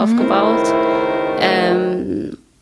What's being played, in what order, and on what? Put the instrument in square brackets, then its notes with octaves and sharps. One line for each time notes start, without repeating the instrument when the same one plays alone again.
[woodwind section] C#2 D#3 A3 [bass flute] E4 [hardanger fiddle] A#4 C5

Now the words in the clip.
aufgebaut. Ähm,